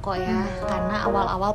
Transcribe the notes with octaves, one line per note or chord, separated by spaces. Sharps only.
F#4
G5
C#5
G#3
B4
A#2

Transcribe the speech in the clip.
kok ya, karena awal-awal